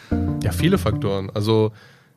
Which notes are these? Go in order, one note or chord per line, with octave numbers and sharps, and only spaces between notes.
F2 A#3 D4
D3
F2
D3
F2
D3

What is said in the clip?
ja, viele Faktoren. Also,